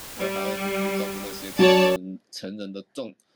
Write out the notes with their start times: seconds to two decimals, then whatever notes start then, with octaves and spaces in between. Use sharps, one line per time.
0.21 G3
1.59 F#3 C#5 D5 A5